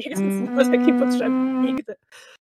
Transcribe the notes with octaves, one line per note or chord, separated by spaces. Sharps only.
G3
B3
C4